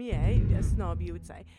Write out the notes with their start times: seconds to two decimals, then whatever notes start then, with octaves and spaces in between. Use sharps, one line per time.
0.12 B2
0.24 G#2
0.36 G#2
0.49 F#2
0.61 E2